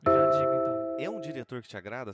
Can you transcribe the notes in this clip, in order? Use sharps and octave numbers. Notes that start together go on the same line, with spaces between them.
E4 G4 C5 E5 E6